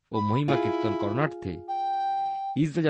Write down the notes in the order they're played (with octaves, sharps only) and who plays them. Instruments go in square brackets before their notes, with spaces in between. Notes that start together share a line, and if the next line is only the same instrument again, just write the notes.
[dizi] B5
[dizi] E4 [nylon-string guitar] F4 G#4
[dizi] G5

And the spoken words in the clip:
ও মহিমা কীর্তন করণার্থে ইসরায়েল